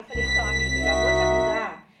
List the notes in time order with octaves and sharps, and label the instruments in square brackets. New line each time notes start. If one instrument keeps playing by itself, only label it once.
[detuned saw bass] C2 [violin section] B6
[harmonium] D#4 F#4 E5